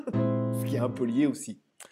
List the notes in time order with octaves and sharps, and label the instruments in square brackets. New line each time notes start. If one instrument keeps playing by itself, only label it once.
[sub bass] A#2 [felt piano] G#3 C4 E4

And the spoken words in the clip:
ce qui est un peu lié aussi